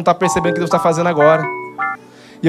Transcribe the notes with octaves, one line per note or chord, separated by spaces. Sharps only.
G5 A5 A#5 C#6
D#4 G#4 C5 G6
G5 B5 D6 E6
F5 C6 D6 F#6 A6 C7
F#4 B5 C#7
G5 D6 E6 F6 A6 C7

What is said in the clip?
está percebendo o que Deus está fazendo agora. E